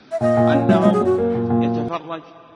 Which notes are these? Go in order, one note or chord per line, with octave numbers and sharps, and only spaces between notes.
E5
A#2 D#5
A#2
C#4
F#3 E5
D#5
F#3
G#4
F#2 F#4
A#3
A#2
A#2